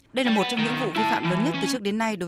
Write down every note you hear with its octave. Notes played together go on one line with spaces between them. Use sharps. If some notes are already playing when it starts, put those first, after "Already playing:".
G3
B3
B1 D#3
E4 A5
E3
C#4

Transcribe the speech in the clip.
Đây là một trong những vụ vi phạm lớn nhất từ trước đến nay đối